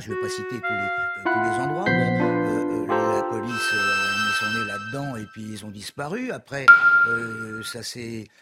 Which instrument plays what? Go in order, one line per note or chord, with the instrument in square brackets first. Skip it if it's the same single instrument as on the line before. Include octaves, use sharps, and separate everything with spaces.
[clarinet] F#4
F5
[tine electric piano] E4 F4 F#5 B5 F#6
A#1 B3 C5 G6 B6 C7
D4 F4 B4
F4 G4 A4 C5 A#5
[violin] E6 G6
[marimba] F6